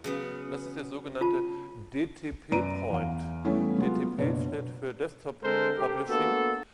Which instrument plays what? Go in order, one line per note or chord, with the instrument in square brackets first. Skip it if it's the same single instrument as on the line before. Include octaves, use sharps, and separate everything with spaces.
[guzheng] C#3 F#3 B3
[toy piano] F4 A5
[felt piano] F#2 B4 D5 A#5 D7 D#7
E2 F5
E3 G3 A3 B3 C#4 E4
F#3 G#3 B3 F4
F#1 B2 D4 B4 C#5
[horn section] D3 G#3 C4 A4 A#4 C5
G4
A#3 B3 D4 F#4 A4